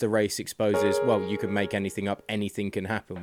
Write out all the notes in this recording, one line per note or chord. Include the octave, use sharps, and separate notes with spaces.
G#4 A#4 C#5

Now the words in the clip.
the race exposes well you can make anything up, anything can happen.